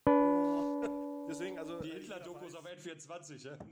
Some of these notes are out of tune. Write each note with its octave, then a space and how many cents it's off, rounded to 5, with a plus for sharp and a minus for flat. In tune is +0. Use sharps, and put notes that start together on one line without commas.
D4 -35 B4 +0